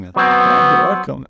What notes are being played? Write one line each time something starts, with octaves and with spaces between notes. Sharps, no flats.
F#3 B3 C4